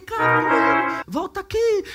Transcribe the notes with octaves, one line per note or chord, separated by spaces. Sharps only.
B2 D#4 A#4
C#4 E4 C5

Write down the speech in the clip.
cá, fulano, volta aqui.